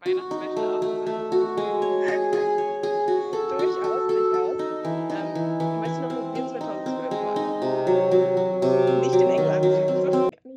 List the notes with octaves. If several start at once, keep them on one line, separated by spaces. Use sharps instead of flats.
F#4
D#4
A3
A3
A3
F#4
G#3
C#5
G#4
G#4
C#5
G#4
F#4
A4
F#4
A4
A4
A4
D#4
E3
D#4
E3
E3
E3
C4
C4
D#4
C4
G#3
D#4
C3
F#3
F#3
F#3
C3
C4
F#3
D#3
F#3
C4
C4